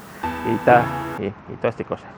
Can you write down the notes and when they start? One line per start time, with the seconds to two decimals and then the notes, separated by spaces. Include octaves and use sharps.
0.23 E2 A5
0.68 C#3 E3